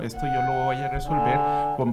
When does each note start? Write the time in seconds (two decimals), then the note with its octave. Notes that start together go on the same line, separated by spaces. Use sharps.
0.17 F#5
1.09 D3 G#5